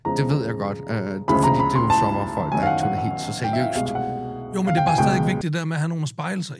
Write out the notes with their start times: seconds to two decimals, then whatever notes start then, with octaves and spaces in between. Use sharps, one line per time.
0.05 E2 C#3 F3 G#3 A#5
1.28 D2 C#3 F3 G#3 B5
1.43 A#5
1.59 B5
1.75 C6
1.90 A5
2.52 F#2 D#3 F#3 G#5
2.62 F5
2.67 F#5
2.83 F#5
2.98 F#5
3.44 G5
3.53 E5
3.60 F5
3.75 C2 B2 G#3 F5
3.86 F5
3.95 F#5
4.67 F5
4.77 G5
4.87 G#5
4.98 C#2 B2 G#3 G5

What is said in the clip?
Det ved jeg godt, øh, fordi det jo så var folk, der ikke tog det helt så seriøst. Jo, men det er bare stadig vigtigt der med at have nogen at spejle sig